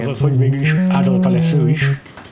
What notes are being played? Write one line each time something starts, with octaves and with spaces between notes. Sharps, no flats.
C#3
B2
C#3
D#3
F#3
E3
D#3
C#3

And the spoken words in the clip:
Az az, hogy végül is áldozata lesz ő is,